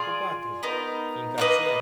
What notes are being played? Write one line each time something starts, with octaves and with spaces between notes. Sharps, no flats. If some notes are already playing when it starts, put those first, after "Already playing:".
Already playing: F4 G#4 D5
B3 D#4 A#4
A#3 F4 B4 D#5